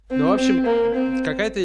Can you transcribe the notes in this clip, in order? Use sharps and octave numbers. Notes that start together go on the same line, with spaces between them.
C4
C4
A#3
C4